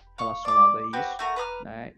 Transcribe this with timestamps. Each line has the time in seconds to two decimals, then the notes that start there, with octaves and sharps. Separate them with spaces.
0.18 F5 C#6
0.45 D5 D6
0.93 C4 F#4 G4 B4
1.19 A3 F#4 A#4
1.36 B4 A#5 D#6 F6